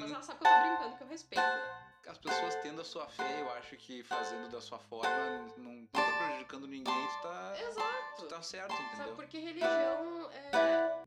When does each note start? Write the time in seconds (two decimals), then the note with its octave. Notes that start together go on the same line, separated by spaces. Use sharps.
0.45 C5 F#5 A5
1.36 C5 F#5 A5
2.27 A4 C5 F#5 C6
3.19 A4 C5 F#5 C6
4.11 A4 C5 F#5 C6
5.03 A4 C5 F#5 C6
5.95 D5 A5 C6
6.86 D5 A5 C6
7.78 D5 A5 C6
8.69 D5 A5 C6
9.61 E4 B4 D5 F#5
10.53 E4 B4 D5 F#5